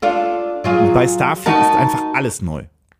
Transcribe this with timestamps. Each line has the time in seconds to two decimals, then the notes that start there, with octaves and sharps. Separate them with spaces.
0.02 D4 F4 A4
0.64 F#3 F4 G#4
1.46 D#4 F#4 A#4 A5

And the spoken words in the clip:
Bei Starfield ist einfach alles neu.